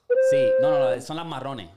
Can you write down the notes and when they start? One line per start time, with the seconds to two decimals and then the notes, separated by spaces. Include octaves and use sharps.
0.10 B4
0.15 C5